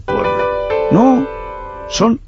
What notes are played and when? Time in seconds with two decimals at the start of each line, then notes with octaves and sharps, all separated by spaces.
0.08 G4 B4
0.24 B4 D5
0.39 B4 D5
0.70 A4 C5